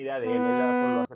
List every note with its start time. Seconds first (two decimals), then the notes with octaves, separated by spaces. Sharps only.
0.22 B3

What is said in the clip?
idea de él, él solo lo hace